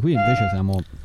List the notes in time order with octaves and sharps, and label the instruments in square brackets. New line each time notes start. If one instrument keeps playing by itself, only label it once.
[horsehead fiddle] F5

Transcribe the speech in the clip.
Qui invece siamo